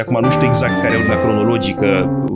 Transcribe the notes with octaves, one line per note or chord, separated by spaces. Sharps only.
F3
D#2 D4 G4 D6
F#2 D4 A6
F2 D#6 A#6
E3 C4
C#3 C4